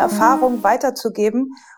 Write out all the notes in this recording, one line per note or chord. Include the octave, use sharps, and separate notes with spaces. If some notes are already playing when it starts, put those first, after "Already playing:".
F4
G#3
D#4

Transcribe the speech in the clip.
Erfahrung weiterzugeben